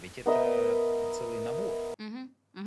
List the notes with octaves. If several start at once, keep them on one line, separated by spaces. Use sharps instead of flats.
B3 A#4 D#5 E5